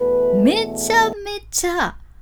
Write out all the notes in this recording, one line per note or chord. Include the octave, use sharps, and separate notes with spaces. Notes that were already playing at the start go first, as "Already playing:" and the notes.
Already playing: E2 B2 A3 B4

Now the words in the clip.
めちゃめちゃ